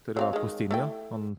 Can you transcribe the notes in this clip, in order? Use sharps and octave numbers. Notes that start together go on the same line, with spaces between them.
F#3 C4 F5
D#3 G#3
A3 E4 G5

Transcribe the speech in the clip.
og det var Costinha, han